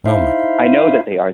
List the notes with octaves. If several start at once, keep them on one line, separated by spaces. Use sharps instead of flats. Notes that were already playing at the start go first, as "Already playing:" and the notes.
D#4 E4 C5 E5 F5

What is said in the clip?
Oh my God. I know that they are.